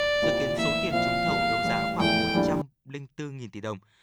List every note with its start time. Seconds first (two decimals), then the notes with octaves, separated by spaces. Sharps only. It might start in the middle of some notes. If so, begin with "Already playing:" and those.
Already playing: D5
0.22 C2 A#2 G3 C4
0.57 A2 E3 A#3 E5
0.93 A#2 F3 C4 E4 F5
1.28 E2 E3 G3 A#3
1.64 A1 A2 E3 G3
1.99 F1 E2 E3 A3 G5
2.34 A#1 A2 G3 D4